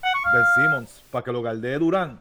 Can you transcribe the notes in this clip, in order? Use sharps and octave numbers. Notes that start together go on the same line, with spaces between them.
F#5
C#6
F5